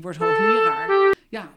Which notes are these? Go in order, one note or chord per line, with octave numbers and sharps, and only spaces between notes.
A4
G4